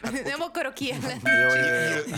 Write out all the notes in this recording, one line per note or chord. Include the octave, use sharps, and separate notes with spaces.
E5 G6 C#7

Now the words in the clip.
Hát, nem hogy... akarok ilyen lenni. jó, jó, jó.